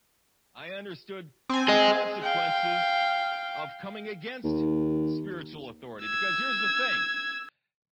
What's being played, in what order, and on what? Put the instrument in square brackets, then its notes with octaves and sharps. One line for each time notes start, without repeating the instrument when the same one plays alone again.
[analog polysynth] C4 G#5
[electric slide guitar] G#4 D#5
[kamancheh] F5 G5
[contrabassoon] D#2
[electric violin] E6 G#6